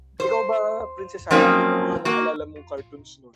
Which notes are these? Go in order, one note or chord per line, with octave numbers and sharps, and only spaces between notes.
C5
F3 F#3 A#3 C4 C#4 D#4
A#3 F#4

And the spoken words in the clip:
Ikaw ba, Princess Sarah, ano ba mga naalala mong cartoons noon?